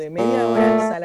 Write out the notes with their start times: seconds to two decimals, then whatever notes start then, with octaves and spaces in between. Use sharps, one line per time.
0.19 A#2
0.55 A3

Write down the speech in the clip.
de media hora sal